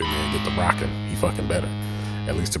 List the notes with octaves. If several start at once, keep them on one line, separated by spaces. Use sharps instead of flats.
G#2 B5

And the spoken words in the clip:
in there and get the rocking. He fucking better, at least to